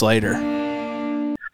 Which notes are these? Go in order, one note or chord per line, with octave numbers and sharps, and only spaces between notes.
A#3 D4